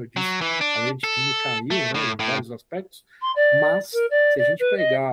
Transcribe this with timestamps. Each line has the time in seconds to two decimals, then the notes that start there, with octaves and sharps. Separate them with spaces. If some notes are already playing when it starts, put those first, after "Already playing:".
0.16 F#3
0.41 E3
0.61 D4
1.04 A4
1.71 A3
1.95 A2
2.20 A2
3.21 C6
3.35 D5
3.92 A#4
4.10 D5
4.37 D5
4.59 B4
4.77 D#5